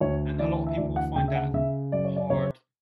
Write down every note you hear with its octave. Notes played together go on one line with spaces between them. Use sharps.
D2 C#5
E3 D5
E5
D2 D5
F#5
C#3 G5
E5
F#5
C#3 E5
F#2 D5
C#5
D5
C#3 C#5